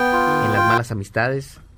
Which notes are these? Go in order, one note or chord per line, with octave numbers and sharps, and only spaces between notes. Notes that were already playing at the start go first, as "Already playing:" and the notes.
Already playing: B3 G5
F4
F4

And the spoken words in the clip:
en las malas amistades,